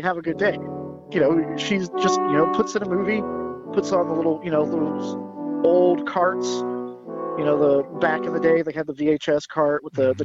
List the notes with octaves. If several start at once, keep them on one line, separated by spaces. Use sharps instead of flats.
E2 D3 F#3
D3 A3 C4
G3 D4 F#4
E2 C3 F#3 B3 F#4
A2 E3 A3 D4
A2 G3 B3 D4 F#4
E3 B3 D4
B2 F#3 B3 F#4
E3 A3 C4 F#4
G3 B3 F#4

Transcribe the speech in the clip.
"Have a good day." You know, she's just you know puts in a movie, puts on the little you know those old carts you know the back in the day they had the VHS cart with the, the